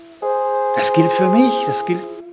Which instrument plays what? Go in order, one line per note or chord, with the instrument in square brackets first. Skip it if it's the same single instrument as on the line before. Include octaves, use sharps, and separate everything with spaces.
[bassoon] G#4 [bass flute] C5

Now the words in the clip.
Das gilt für mich, das gilt